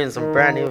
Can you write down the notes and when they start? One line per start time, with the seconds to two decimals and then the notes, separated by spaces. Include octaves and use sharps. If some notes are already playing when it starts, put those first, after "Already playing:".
0.17 D#3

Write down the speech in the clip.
in some brand new